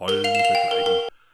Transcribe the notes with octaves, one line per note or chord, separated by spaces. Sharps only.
A#4 G7
F5 F7
E7
F5
F7
G5
A#4
A#4